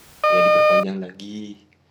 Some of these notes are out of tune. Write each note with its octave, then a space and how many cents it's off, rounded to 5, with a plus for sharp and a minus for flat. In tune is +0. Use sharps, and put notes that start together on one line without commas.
D#5 -35